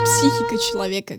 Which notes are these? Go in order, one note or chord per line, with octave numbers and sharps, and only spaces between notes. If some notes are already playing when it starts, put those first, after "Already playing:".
Already playing: A2 A#4
A#2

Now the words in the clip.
психика человека,